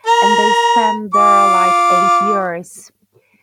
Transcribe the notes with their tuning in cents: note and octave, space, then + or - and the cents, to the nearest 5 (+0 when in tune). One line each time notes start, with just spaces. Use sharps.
A#4 +0 A#5 +30
F4 +0 D6 +0